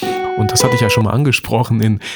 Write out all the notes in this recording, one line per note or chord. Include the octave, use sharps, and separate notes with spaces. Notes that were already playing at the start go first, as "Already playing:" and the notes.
F#4
B4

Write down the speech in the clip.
und das hatte ich ja schon mal angesprochen in